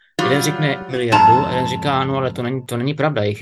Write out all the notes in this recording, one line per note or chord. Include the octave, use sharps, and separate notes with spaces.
F#3 G3 F4
F2 G#2 A5 A#5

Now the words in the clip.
Jeden řekne miliardu a jeden říká, no ale to není, to není pravda, je jich